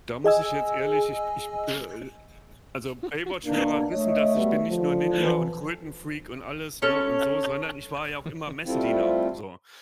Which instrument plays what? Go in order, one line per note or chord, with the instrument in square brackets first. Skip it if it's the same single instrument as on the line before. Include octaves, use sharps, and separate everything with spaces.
[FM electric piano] G#4 D#5 G#5 E6
[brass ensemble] B2 A#3 D4
[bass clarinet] A3 [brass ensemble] C#5 D#5
[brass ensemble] F#3 G3 B3
D3 F3
[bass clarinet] E3
[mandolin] C#4 A4 C#5 A5
[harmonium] G3 A3 C4 E4 F4